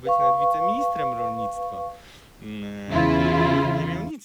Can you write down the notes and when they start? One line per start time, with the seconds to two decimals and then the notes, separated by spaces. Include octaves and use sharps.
0.05 B4 F5 C#6
2.88 E2 C#3 E3 E4 F4